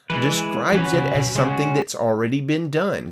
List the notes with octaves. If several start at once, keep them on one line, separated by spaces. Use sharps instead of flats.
E3 G#3 E4 B4
E3 F#3 C#4 F#4 B4
C#3
B2
C#3 G#3 C#4 F#4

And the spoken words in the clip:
describes it as something that's already been done.